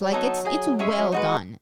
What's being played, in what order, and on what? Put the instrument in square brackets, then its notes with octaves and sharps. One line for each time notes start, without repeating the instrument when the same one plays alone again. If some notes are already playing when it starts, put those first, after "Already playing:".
Already playing: [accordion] F#3
[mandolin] B3 D#4 A4 C#5
G#4 D#5 G#5
[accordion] G#3 [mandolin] C#4 G#4 C#5 E5
[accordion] F#3
[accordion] G#3 [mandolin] D#4 F#4 B4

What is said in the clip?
Like it's it's well done.